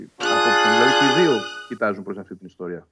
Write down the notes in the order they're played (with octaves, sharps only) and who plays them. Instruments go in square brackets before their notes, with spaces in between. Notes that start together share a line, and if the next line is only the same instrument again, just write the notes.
[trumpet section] D4 F4 G#4 [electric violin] D#6 F#6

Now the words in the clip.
απόψεων. Δηλαδή και οι δύο κοιτάζουν προς αυτή την ιστορία.